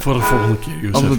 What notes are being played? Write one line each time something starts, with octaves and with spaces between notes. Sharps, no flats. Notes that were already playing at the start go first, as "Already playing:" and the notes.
A2 E3 G#3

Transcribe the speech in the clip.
Voor de volgende keer, Als we Jozef.